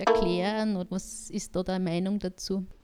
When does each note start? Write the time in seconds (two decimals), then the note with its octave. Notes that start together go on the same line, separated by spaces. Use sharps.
0.07 A3 A#3 E4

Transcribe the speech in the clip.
erklären und was ist da deine Meinung dazu?